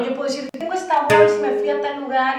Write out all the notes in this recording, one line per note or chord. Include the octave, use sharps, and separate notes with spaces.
G#3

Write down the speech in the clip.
Yo puedo decir, tengo esta bolsa y me fui a tal lugar